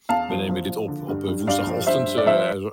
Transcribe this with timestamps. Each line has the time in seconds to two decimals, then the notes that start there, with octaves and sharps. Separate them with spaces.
0.09 E2 F5 A5
0.30 F3
0.49 F3
0.69 F3
0.88 D3
1.08 G2
1.27 G2
1.47 G2 D5 F5
1.67 F3
1.87 G2 C5 E5
2.07 G2
2.18 D5
2.26 F3 C5 E5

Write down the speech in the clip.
we nemen dit op op woensdagochtend, uh,